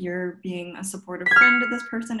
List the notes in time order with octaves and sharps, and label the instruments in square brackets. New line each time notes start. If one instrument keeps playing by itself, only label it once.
[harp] B6
G#6
F6
C#7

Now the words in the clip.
you're being a supportive friend to this person,